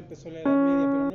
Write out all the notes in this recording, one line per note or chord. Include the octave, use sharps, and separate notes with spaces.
C#4